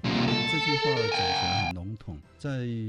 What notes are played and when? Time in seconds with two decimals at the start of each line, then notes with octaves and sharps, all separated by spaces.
0.04 C2 A#2
0.28 A4
0.97 A#4
1.12 G5 G#5